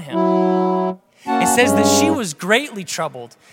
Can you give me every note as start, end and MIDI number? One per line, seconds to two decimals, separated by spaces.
0.12 0.90 54
0.12 0.90 64
1.28 1.55 58
1.28 1.55 61
1.28 1.55 66
1.28 1.55 78
1.28 1.55 81
1.60 2.13 43
1.60 2.13 56
1.60 2.13 61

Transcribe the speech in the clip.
him. It says that she was greatly troubled.